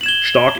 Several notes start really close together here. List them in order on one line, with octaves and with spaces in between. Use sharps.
F#7 E7 G#6 G7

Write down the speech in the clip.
stark.